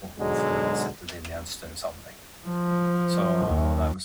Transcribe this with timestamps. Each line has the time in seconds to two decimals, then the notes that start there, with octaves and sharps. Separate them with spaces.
0.19 G#2 B2 D3 F#3 G#3
2.47 F3
3.46 D#2